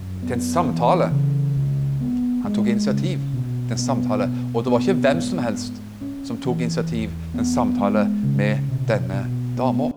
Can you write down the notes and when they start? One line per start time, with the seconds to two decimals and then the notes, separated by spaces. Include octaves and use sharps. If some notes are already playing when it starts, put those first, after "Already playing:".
Already playing: F#2
0.23 B3
0.66 E3
1.11 C#3
1.56 C#2
2.01 B3
2.44 G#3
2.90 C#3
3.33 B2
3.79 B3
4.23 B2
4.67 B3
5.13 G#2
5.57 G#2
6.01 C#4
6.45 E3
6.91 E2
7.34 B3
7.79 G#3
8.23 C#3
8.69 B2
9.13 B2
9.57 B3